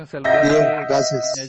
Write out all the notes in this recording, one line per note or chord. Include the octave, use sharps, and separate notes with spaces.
D#5 E5 F#5 G6 A#6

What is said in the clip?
en saludarte. Bien, gracias. Doña